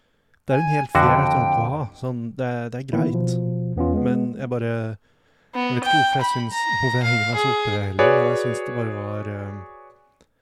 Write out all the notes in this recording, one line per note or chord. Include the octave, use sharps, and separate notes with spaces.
G#5
F2 D3 F#4 G5
D#3 E3 A#3 B3 E4
B2 F3
E2 B3 C#4 F4
G#3 B3
B3
G5
B5
A#5
F5
G#4
F#4 G#4 B4 C#5 D5 F#6